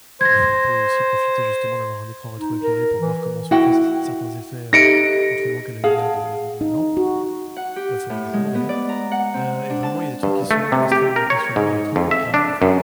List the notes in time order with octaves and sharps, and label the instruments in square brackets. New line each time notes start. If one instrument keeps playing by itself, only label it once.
[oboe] C5 [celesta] G#6 A#6
[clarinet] D#4
A#4
E3
[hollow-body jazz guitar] E4 [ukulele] F#4 F#5 G5
[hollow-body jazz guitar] D#4 [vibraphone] G4 A4 [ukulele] B4 E5 [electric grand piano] A#6 C#7 D7
[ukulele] G#4 [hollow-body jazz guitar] F5 [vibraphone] F#5 A5
[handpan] D#4
F#4
[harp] F#5
G4
A2
G#3
B3
D5
A#5
F#5
C4
D4
A5
[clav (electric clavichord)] G2
A3
C3
G4
A#4
C#5
G#2
F2
E5
D4
F#2